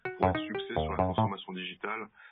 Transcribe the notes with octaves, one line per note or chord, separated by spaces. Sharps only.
F#4
F#2
D#4
G4
D#2
F#2
A2